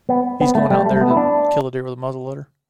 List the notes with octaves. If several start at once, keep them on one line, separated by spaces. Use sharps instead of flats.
B3
B3
A3
G3
A3
A3
B3
E4
D4